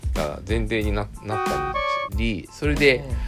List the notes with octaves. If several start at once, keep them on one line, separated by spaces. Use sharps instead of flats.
F#4 G5 D#6
C#5 D5 C#6